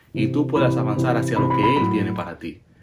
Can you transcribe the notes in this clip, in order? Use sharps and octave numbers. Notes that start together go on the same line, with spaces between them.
C3 E3
C3 E3 B5
C3 E3
C3 E3 B5
B5
B5
A2 F#3 B5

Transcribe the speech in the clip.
y tú puedas avanzar hacia lo que Él tiene para ti.